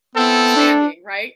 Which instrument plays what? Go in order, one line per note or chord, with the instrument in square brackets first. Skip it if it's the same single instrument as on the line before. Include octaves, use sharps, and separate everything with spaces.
[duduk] B3 [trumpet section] C4 E4 A4
[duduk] D4